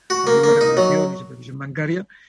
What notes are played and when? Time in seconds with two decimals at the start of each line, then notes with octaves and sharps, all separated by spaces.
0.10 F#4
0.27 A#3
0.44 A#3
0.61 D#4
0.77 F#3